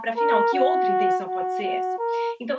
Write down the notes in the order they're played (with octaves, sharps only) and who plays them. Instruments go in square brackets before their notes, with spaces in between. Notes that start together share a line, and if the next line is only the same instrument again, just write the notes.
[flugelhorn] A#4
F#4
F#4
F#4
A#4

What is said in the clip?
para final, que outra intenção pode ser essa? Então